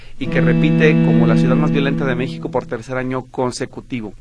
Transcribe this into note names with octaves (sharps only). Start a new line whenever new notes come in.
E3 A#3